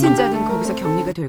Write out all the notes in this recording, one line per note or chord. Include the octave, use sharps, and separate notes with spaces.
D3 G4
G4
A3 A4
A#4
C4
A4
D3